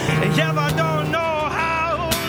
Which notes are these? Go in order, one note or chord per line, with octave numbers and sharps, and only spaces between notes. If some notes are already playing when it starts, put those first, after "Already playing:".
D#3